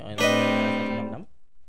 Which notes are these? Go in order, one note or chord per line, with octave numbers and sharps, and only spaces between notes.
A2 G3 C4 D4 B4 D#5